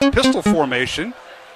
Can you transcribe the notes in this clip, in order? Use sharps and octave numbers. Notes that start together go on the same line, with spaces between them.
C#4
C4
G#3